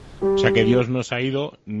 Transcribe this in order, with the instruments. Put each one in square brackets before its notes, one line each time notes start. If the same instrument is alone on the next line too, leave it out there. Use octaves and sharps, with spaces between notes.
[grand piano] G3 G4